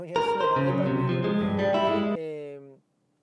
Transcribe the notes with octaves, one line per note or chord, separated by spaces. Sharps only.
A#4
C5
C#3
F#3
C3
F3
G#3
G2
G3
E4
G#3